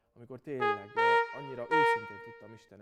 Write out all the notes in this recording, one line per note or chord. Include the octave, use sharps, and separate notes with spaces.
G#4
A#4
A#4